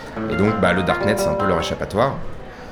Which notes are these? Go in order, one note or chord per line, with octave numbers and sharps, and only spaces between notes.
A2
F5
C4
A#3
D#5
F4
G3
G3
C4
C#5